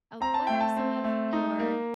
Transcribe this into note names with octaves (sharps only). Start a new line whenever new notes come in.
C4 A#5
A5
A3 G5
A5
C4
A3
D#4
A#3